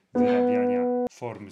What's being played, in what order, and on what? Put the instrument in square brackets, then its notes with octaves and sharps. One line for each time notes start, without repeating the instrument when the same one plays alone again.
[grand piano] B3